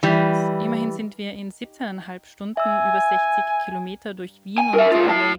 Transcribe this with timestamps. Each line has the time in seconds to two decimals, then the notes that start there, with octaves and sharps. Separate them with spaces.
0.03 E3 G3
2.57 E5 G#5 E6
4.58 G#5
4.74 A#4 E5
4.92 G#3 F4
5.08 E4 A5